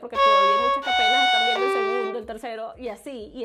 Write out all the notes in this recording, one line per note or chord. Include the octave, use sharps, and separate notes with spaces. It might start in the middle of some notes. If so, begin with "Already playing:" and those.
C#5
F#5
G4